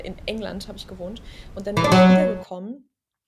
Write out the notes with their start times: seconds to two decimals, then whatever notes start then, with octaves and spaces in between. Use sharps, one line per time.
1.77 E3
1.84 D4
1.92 F#3